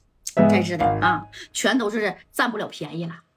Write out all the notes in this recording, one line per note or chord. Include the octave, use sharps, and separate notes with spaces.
G#2 G#3 B3 E5
G#1 F5
G#5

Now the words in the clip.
真是的啊，全都是占不了便宜了，